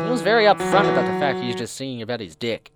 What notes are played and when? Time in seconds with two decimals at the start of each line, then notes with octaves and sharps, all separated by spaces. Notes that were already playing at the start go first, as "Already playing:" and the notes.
Already playing: E3
0.60 F#3
0.72 E3
0.84 F#3